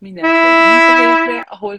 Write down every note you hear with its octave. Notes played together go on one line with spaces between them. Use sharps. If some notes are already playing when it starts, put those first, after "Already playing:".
E4